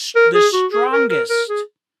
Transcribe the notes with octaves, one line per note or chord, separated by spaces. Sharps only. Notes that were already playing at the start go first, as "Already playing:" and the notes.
A#4
G#4
F#4
G#4
A#4
A#4
A#4
G#4